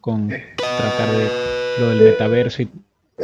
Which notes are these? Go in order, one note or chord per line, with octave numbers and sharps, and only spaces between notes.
B4 D#5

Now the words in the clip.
Con tratar de lo del metaverso y